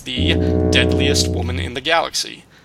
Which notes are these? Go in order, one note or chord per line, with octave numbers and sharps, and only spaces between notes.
B1 F2 C4 D4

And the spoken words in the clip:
the deadliest woman in the galaxy.